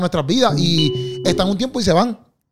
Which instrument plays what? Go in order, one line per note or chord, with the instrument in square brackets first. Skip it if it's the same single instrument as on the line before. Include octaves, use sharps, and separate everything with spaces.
[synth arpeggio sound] D3 A3 C#4
[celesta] F#4 F#7
[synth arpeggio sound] C3
C4 F4 G#4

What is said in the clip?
nuestras vidas y están un tiempo y se van.